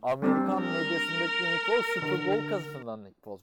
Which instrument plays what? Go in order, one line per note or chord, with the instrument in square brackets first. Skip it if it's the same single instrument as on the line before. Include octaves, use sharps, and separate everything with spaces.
[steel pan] G3 C4 D4
[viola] A#4
[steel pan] D3